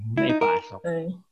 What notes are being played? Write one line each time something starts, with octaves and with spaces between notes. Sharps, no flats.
E4
D#4
A#4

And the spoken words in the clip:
na ipasok. Ay.